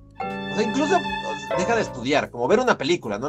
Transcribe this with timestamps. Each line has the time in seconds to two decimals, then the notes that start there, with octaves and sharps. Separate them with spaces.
0.20 C#3 G3 B4 G5 A5
1.51 B1 D4 C5 C#5 E5 A#5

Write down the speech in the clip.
O sea, incluso deja de estudiar, como ver una película, ¿no?